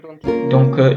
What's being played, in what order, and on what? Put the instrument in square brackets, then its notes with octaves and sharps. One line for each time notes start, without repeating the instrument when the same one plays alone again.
[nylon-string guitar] A#3 C#4 F4 A#4